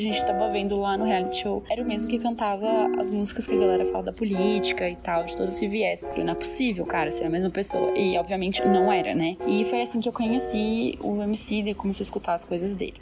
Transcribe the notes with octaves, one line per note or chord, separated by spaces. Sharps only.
C#4 F4 B4 D#5 F#5
F#4 B4 F#5
A#3 D#4 G#4
B3 D#4 F#4
C#4 F#4 A#4
B3 F#4 C#5 F5 G#5
F4 B4 F5 G#5
F4 G#4 C#5 F5 G#5
F4 A#4 F5
F#4 C#5 G#5
F#4 B4 D#5 F#5
F#4 B4 F5 G#5
F#4 A#4 D#5 F#5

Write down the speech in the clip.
gente tava vendo lá no reality show era o mesmo que cantava as músicas que a galera fala da política e tal, de todo esse viés. Não é possível, cara, ser a mesma pessoa. E, obviamente, não era, né? E foi assim que eu conheci o MC e comecei a escutar as coisas dele.